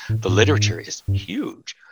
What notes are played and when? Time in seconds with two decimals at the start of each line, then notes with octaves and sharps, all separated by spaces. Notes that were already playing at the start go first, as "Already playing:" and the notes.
0.09 A2
0.28 G#2
0.42 G2
0.54 G#2
1.08 G2